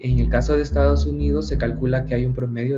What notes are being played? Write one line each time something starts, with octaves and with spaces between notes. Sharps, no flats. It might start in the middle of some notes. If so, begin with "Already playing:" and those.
A1
D2
C#2
G#1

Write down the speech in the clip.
en el caso de Estados Unidos se calcula que hay un promedio